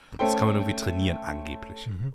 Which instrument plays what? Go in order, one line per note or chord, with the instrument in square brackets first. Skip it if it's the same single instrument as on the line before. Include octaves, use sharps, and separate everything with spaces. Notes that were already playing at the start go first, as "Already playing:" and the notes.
[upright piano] A3 C#4 A4 C5 G5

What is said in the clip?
Das kann man irgendwie trainieren, angeblich. Mhm.